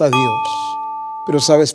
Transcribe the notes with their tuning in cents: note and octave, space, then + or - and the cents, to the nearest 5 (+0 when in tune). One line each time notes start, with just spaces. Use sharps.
A5 +0 D6 +0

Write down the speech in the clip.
a Dios pero ¿sabes